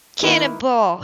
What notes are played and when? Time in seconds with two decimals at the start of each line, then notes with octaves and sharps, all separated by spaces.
0.23 D#3 A#3 E4 B4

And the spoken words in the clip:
Cannonball!